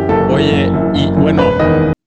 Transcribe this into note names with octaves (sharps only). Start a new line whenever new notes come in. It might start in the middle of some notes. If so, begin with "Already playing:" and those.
Already playing: F#2 E3 G4
F#1 A4
F#2 E3
F#1
F#2 E3
F#1
F#2 E3
E1 B4
E2 D#3 D#5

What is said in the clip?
Oye, y bueno,